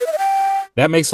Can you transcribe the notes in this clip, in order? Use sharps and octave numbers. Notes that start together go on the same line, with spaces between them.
B4
E5
D#5
G5